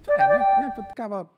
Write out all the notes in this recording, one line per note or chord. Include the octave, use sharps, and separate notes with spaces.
D5
G5
D5
G5